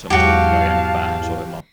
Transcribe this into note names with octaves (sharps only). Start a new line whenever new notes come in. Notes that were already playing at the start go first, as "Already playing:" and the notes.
E2 G#2 F#3 F#4 G4 F5 A5